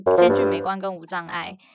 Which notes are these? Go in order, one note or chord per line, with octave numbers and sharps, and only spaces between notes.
F#2
F3
G2